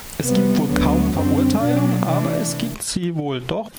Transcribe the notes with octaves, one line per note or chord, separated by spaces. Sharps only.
C3 G3 B3
D2 D3 F#3 B3
F#2 D3 G3 C4
B2 F#3 B3 D4
C3 E3 A3 D4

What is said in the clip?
Es gibt wohl kaum Verurteilung, aber es gibt sie wohl doch.